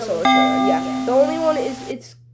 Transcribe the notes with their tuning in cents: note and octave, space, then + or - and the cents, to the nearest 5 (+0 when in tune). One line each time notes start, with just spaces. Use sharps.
C4 -15 G5 +10